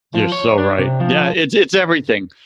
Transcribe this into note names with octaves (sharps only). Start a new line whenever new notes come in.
F3
C#5
D4
C3
F3